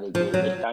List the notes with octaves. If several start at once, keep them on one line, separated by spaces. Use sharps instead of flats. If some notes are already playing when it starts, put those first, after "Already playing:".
F3
F#3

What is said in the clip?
de que esta